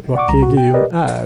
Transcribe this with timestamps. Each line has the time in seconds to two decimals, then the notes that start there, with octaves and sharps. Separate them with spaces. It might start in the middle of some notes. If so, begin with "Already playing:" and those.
0.15 D5 F#5 C#6 D6
0.29 C2 A#5
0.42 A#2 F#4
0.57 G5
0.74 G4 A#4 B4 D5 D#5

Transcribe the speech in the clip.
vad PGU är